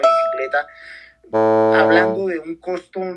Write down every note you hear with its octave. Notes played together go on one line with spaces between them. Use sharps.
E5
A2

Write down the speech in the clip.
bicicleta, hablando de un costo